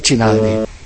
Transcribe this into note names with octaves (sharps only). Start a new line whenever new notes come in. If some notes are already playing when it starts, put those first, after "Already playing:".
A2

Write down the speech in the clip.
csinálni.